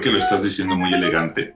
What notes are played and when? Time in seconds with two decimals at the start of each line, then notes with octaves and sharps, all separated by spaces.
0.20 F#5
0.68 A#5
0.80 G#5
0.92 F5
1.03 D#5
1.15 D5